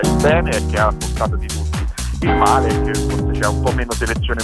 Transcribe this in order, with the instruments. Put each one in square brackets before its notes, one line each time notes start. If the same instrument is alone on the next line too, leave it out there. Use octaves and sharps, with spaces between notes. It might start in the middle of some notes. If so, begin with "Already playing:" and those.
[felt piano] D#3 F#3 A#3
[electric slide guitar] C3 D#4 G#4 G5